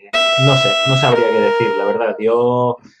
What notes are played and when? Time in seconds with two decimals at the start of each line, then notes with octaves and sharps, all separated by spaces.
0.14 E5
1.14 A#4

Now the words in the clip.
no sé, no sabría qué decir, la verdad. Yo,